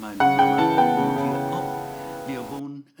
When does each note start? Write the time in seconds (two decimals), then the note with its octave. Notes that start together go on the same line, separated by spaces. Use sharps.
0.20 C#3 F#5
0.38 C#3 G5
0.58 E3 A5
0.77 B3 G5
0.97 C#3
1.16 C#3